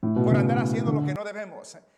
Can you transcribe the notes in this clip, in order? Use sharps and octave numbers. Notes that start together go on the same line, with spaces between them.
A2
B2
C#3
D3